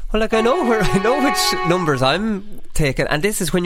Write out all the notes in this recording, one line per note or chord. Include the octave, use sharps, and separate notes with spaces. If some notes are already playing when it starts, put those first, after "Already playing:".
F#4 G#4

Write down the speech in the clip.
Well, like I know where I know which numbers I'm taking, and this is when